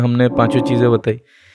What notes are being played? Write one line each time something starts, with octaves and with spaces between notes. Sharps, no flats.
D2 A2 D3 F3 C#4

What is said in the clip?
हमने पाँचों चीज़ें बताई।